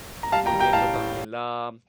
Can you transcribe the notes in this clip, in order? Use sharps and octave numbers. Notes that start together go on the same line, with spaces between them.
A#5
G3 F5 A5
G5 A#5
G3
G5 A#5
A2 F5 A5
A2